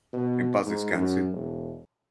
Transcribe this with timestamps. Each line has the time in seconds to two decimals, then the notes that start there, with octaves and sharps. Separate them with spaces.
0.13 B2
0.65 G#2
0.93 F#2
1.32 E1